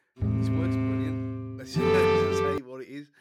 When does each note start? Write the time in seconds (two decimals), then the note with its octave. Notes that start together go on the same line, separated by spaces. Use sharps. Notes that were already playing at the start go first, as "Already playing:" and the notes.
0.21 E2 A2 C3 G#3
1.76 F#2 D#3 F3 B3 G4 A4